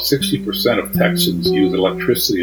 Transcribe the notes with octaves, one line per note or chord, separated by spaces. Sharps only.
G3
F3
F#4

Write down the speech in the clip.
60% of Texans use electricity